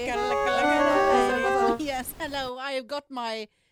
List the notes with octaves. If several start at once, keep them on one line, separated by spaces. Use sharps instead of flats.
G#4
C#5
F#5
D4
C#5
G4
B3
C5
G4
A#3